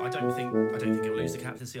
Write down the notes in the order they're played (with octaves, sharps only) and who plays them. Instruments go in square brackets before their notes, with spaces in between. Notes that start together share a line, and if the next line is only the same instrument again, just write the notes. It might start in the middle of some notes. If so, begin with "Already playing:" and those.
Already playing: [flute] F#4
[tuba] B2
[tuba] A2 [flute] A4
[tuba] A2
E2